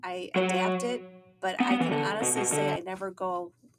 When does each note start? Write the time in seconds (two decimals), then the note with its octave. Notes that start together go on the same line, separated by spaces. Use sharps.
0.36 F#3
1.60 B3
1.71 B3
1.81 E3
1.91 D3
2.22 B2
2.37 B2
2.53 D3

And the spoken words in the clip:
I adapt it, but I can honestly say I never go